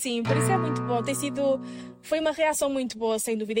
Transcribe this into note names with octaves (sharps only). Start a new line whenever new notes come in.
B2 F#3 A3